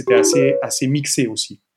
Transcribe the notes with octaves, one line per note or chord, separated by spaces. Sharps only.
G4
D#4
F4
B4
C#5